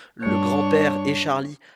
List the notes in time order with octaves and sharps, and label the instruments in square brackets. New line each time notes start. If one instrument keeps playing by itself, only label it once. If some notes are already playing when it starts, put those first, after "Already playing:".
[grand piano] G2 C#7 [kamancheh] D4 C#5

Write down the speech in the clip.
le grand-père et Charlie